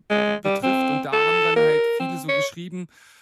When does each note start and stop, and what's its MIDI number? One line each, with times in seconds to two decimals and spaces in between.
0.10 0.35 56
0.44 0.57 55
0.64 1.01 60
1.13 1.54 69
1.56 2.00 70
2.00 2.23 60
2.29 2.46 73